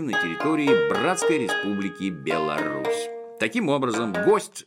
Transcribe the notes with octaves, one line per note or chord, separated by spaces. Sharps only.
G#4
F4
A#4
G#4
A#4
G#4
F4
D#4
A#3
F3
G#3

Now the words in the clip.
на территории Братской Республики Беларусь. Таким образом, гость